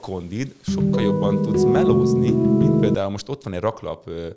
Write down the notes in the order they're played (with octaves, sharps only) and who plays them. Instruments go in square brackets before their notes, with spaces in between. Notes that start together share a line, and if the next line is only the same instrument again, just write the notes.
[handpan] G3
D#3
B4
G#3
F#4
A3
C3
E4
G#3
D#3